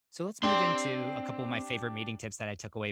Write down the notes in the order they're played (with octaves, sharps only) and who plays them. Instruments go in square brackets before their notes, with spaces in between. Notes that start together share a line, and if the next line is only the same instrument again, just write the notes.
[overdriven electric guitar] C4 C6 [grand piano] D4 G4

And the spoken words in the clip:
So let's move into a couple of my favorite meeting tips that I took away